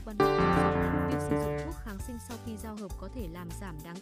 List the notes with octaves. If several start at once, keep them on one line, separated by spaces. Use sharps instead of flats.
D3 G4
F2
D3
F2
D3
D3
D3